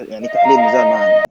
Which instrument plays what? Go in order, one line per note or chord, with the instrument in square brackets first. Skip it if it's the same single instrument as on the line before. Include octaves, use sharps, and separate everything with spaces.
[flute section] D#5
F5
A#5
D#5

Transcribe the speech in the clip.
يعني تحليل نزال ما أنا.